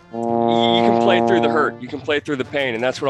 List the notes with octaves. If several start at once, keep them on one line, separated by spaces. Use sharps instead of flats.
A#2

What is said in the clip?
you can play through the hurt, you can play through the pain, and that's what